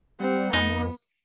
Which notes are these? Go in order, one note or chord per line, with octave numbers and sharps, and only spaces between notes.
G3 C4 F#5
F2 B3 D#4